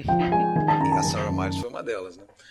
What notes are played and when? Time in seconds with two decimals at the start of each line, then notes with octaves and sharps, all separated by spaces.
0.08 F3 G5
0.32 G#3 G#5
0.55 D#3 G#5
0.68 A5
0.80 F#2 A#5
0.92 A5
1.04 F#1
1.28 F#1